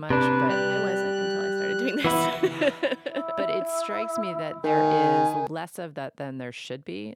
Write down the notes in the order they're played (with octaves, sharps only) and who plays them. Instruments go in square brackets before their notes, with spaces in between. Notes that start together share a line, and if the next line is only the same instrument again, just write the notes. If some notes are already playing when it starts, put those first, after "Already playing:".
[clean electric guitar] C3 D4 [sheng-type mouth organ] B4
[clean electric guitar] G3 [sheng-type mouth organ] F#6
[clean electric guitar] E3 B3 E4
[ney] E4
[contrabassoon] D#3 [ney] G#5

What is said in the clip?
much, but i wasn't until i started doing this but it strikes me that there is less of that than there should be.